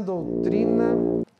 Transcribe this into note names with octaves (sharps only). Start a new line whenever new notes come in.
A#1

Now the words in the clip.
doutrina,